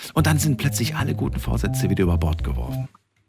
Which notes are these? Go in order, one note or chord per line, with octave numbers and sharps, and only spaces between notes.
F#2
G#3
G#2
D#3
G#2
B1
A#1
C3
E2
B1
C3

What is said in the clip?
Und dann sind plötzlich alle guten Vorsätze wieder über Bord geworfen.